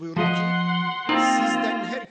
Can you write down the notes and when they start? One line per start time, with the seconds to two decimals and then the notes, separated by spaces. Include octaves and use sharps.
0.16 F3 D#5 F#5 C6
1.09 A#3 C4 D#4 F4